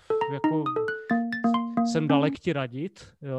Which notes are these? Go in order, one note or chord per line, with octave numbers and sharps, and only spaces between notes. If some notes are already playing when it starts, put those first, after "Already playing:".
A4
A#5
D#4 A#5
D#6
A4
F#6
A#3 A6
A6
A#3
C6
A#3
C#4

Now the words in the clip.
jako jsem dalek ti radit, jo.